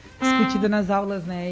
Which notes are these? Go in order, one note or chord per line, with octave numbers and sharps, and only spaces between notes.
C4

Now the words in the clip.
discutido nas aulas, né?